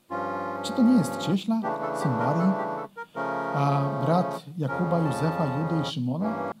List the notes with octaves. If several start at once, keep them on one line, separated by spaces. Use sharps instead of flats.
G2 F3 C#4 F4
C#3 E3 A3 D4 G4
A4
G4
A#4
A4
G4
A4
A#4
C#3 F3 A3 C#4 A#4
F2 C#3 F3 C#4 A#4
A5
G2 E3 A#3 C#4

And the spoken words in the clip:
Czy to nie jest cieśla, syn Marii, a brat Jakuba, Józefa, Judy i Szymona?